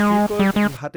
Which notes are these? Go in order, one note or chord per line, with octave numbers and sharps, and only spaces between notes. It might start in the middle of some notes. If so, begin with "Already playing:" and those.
Already playing: G#3
G3
G#3